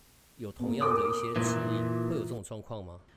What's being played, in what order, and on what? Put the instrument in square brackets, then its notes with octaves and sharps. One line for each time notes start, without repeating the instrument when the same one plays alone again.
[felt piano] B2 A#3
A#4 D6 D#6
[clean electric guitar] A#2 E3